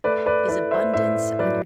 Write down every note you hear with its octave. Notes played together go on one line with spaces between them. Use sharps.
A3 B4 D5
B4 D5
E4 B4 D5
C5 E5
A2 C5 E5
F#3 B4 D5